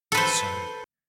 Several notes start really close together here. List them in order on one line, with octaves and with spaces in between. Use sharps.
A4 B4 C5